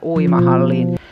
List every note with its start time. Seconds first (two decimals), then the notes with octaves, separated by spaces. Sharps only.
0.16 F3
0.27 F3
0.39 B2